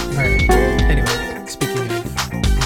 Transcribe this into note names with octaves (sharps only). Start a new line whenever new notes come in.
C#7
B3 F#4 G#4 A6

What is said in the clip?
All right. Anyway, speaking of,